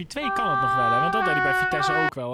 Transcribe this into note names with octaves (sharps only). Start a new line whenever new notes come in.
G4
G4
F#4
F#4
G4
F#4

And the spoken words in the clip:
4-4-2 kan het nog wel, hè? want dat deed hij bij Vitesse ook wel.